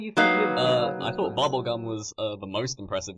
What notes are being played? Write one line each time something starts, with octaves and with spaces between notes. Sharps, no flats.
F#3 A#3 D#4 B4 F5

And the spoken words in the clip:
you think of the other two Uh, guys? I thought match? Bubblegum was uh, the most impressive